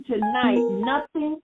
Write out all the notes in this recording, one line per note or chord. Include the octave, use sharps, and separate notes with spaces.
G#5
B3
A#4
A#5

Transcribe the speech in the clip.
tonight, nothing